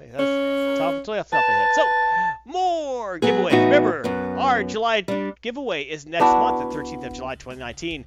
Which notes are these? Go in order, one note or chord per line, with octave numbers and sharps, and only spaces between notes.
C#4
B4 A5
F#3 B3 G#4
A2 E3 B3 D#4 F#4
F#2 B3
G3 D4
B3 D4 E4 F#4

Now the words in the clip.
That's top, totally off the top of my head. So, more giveaways. Remember, our July giveaway is next month, the 13th of July, 2019.